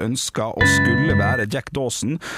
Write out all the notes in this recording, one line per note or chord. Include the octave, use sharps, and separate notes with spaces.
C#2 F#2 C#4 B4 A6
F#2